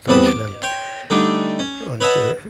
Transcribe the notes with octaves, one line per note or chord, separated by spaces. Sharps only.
E2 C3 G3 B4 A5 D#6
D6
C#5 G5 C6
D3 G3 A3 D4 D#4
C#4
B4 C#5 D#5 E5 F#5 A5